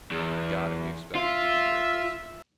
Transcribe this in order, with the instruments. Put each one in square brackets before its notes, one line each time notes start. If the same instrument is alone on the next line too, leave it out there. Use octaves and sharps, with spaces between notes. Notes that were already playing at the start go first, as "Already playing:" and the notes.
[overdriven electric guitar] E2
[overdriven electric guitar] F4 [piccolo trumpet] E5